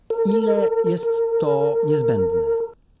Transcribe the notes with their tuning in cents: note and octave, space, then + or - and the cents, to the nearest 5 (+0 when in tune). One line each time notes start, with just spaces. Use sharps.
A#4 -40
A#4 -25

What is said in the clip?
ile jest to niezbędne.